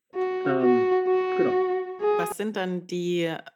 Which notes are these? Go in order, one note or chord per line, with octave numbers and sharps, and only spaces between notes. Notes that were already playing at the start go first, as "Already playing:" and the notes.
F#4
F#4
F#4
G#4